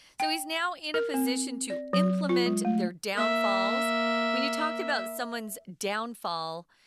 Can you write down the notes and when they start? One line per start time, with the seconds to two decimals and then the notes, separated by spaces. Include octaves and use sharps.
0.20 G5
0.94 A#4
1.14 C4
1.70 D5
1.93 F#3
2.29 F4
2.46 G#3
2.65 A3
3.14 A#3 E5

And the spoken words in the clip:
So he's now in a position to implement their downfalls. When you talked about someone's downfall,